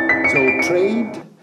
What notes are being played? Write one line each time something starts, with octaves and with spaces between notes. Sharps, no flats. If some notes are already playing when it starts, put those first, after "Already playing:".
Already playing: A6 C#7
B6
C#7
D7
D7
C#7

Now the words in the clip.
so trade